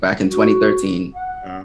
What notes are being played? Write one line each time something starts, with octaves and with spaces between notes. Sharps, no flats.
F#4
F#5